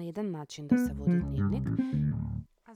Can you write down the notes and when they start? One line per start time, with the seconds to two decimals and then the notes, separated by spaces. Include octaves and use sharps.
0.71 B3
0.85 C#2
1.07 F3
1.21 C#2
1.38 G2
1.50 C2
1.66 A1
1.79 C4
1.93 D2
2.11 D1